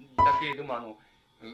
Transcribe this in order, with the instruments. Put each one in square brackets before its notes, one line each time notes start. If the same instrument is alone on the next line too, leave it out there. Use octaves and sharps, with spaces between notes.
[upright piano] B5